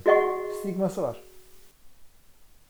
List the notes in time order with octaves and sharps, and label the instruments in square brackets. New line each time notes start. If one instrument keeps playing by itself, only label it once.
[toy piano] F#4 G#4 D#5 F#5 C#6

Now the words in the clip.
Stigması var.